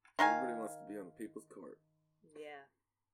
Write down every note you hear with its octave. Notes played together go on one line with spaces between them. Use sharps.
D#3 D#4 F5 G#5